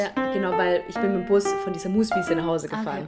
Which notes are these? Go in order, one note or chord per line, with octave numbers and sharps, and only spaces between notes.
C4
A4
A#3
G4
F5
E4